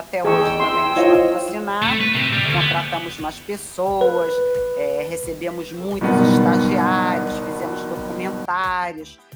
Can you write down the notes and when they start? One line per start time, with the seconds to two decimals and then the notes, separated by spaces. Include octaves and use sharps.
0.24 E2 G#4 D#5 G5 C#6 E6
0.60 C6
0.96 E4 F4 C5 C#5 D#5 F5
1.82 A3
2.01 B4
2.14 C3
2.33 G3
2.45 D2
2.60 B3
4.01 B4
6.01 F#1 G2 B2 D#3 B3 F#5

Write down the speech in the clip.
até hoje também nos patrocinar. Contratamos mais pessoas, é, recebemos muitos estagiários, fizemos documentários,